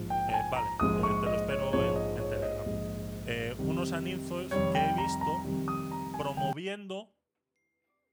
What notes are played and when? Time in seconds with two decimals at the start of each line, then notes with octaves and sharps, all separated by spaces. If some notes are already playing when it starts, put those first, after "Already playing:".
Already playing: A#1 G#2 F3 G#3
0.10 G5
0.29 G5
0.34 G#5
0.56 A#5
0.80 A#1 G#2 F3 G#3 D#6
1.03 C#6
1.26 D#5
1.50 C#5
1.73 A#1 G#2 F3 G#3 C#5
1.96 D#5
2.20 C#5
2.36 C#5
2.43 D#5
2.66 A#1 G#2 F3 G#3
3.59 F2 C3 D#3 G3
4.51 F2 C3 D#3 G3 C#5
4.75 G5
4.98 A#5
5.21 A#5
5.44 F2 C3 D#3 G3
5.68 D#6
5.91 A#5
6.14 G#5
6.37 C3 D#3 G3 G5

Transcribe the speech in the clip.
Eh, vale, te, lo espero en, Telegram. unos anuncios que he visto promoviendo.